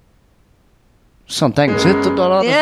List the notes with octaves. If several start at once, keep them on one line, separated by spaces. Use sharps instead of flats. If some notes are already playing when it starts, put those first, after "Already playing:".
F#2 G#3 B3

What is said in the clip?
Something. Zit er daar aan? Ja.